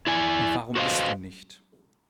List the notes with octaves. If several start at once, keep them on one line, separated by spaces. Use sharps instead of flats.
E4 D5 G#5
F#4 B4 C5 D#5 F5